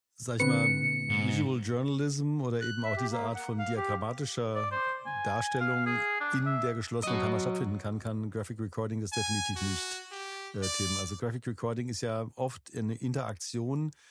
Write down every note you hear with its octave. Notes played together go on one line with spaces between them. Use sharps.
D3 C4 B4 C#7
G#2
F#6
E5
G4
A#3
F#5
F5
G4
D5
C5
G#5
F5
G#4
D4
E5
F#3 F#4 D#5
G#5
F#4
G4
D5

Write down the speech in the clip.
sag ich mal, Visual Journalism oder eben auch diese Art von diagrammatischer Darstellung in der geschlossenen Kammer stattfinden kann, kann Graphic Recording das definitiv nicht, äh, Tim. Also Graphic Recording ist ja oft eine Interaktion